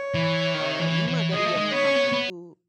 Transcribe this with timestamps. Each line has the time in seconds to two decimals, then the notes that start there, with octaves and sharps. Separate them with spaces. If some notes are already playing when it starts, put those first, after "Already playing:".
Already playing: C#5
0.14 E3
0.54 D#3
0.80 E3
1.07 E3
1.33 G#3 D#5
1.45 A3
1.57 G#3
1.72 B3 C#5
1.85 C#4
1.96 B3
2.13 B3